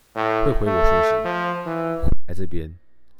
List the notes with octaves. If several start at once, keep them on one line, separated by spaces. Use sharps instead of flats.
A2
A3
F3
E3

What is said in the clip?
会回我讯息，会来这边